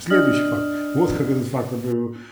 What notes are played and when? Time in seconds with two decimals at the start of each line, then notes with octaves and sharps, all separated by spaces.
0.10 D4 D5 D#5 D#6 F6 F#7